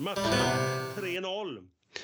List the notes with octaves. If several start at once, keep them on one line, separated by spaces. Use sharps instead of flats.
G3
A2
B3
C3